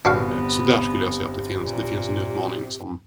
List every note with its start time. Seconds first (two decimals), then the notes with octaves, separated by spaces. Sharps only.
0.05 G1 C3 B3 D4 F#4 B4 F5
1.64 A#2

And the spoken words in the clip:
Eh, så där skulle jag säga att det finns, det finns en utmaning som,